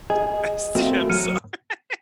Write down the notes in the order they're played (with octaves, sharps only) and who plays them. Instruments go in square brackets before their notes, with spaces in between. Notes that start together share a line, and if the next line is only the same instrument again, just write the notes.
[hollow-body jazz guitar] G#4 [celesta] D#5
[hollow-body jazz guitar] A3 A#3 C4 [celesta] F#4
[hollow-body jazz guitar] F#3 [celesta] F6 C#7 D#7